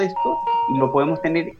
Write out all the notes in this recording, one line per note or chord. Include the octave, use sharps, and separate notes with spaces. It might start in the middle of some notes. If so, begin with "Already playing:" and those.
Already playing: C#5 G#5
C#5 A#5
A#4 A#5
C#5
C#5